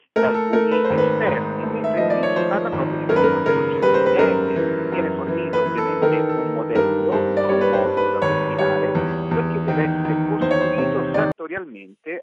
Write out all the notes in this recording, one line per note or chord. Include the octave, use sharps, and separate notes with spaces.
A3 A#4
A4
A3 A#4
B4
C5
G#1
B4
G#2
A3
E5
F3 D#5
D5
C#5
F3 C5
G#1
F#2 A#4
B4
A#4
C#3 A#4
G3 B4
C5
B4
F#2 A#4
E3
F#2
E3
B4
E3
A4
D#3 A#4
A4
A4
D#3
G2 A#4
G2 C5
D5
G3 C#5
B4
C5
G2
B4
G#1 C#5
G3 C#5
E2
E2
D#3
D#3
E2 C5
C#5
C5
C3 C#5
D#3 D5